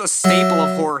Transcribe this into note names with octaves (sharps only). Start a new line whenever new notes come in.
F#3 E5